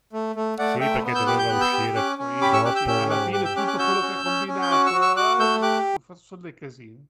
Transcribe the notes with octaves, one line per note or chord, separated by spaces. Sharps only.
A3
A3
A3 D5 F#5
A3 E5 G5
B3
E6 G6
G4 D6 F#6
G6
B3 F#6
E6 G6
G4
C#4 D6 F#6
C#4
G4 B5 D6
C#6 E6
G4 D6 F#6
E6 G6
C#4 E6 G6
G4 D6 F#6
G4 D6 F#6
E6 G6
C#4 D6 F#6
D6 F#6
F#4 E6 G6
C#4
C#4
C#4
G6
F#4 D6 F#6
C#6 E6
F#4
C#6 E6
F#4 D6 F#6
A3 E6 G6
G4 D6 F#6